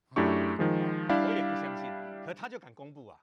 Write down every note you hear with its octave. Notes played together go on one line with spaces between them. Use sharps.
F#2 A3 D4 E4 G4 C#6
D#3 F3 G#3
G3 D4 E4 G4 F5